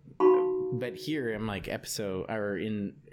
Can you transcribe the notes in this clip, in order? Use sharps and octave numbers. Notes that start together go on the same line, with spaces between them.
D#4 F#4 F5 A5 B5 C#6